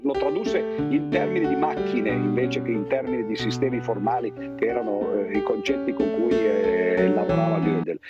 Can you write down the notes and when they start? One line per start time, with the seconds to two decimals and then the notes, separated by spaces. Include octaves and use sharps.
0.14 G4
0.46 A3
0.78 D3
1.12 A3
1.44 F#4
1.77 G3
2.09 B2
2.42 C#4
2.74 A4
3.07 A4
3.39 B2
3.72 B3
4.04 G4
4.37 C#4
4.69 F#4
5.01 A3
5.34 G4
5.67 C#4
6.00 A3
6.31 A3
6.64 A4
6.97 F#3
7.29 E3
7.62 B3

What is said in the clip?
lo, tradusse in termini di macchine invece che in termini di sistemi formali che erano eh, i concetti con cui eh, lavorava Gödel.